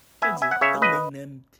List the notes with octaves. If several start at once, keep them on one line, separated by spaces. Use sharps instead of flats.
B3 E5 G#5
E5 G#5
F#5
C#3 C#5 E5
B4 D#5